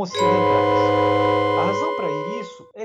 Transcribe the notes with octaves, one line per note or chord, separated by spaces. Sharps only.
G#2 G#4 B4 C#5 B5 C6